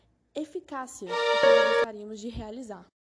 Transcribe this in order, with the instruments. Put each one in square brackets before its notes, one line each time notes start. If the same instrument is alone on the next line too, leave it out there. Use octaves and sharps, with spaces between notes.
[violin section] A#4 D5
[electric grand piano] C#5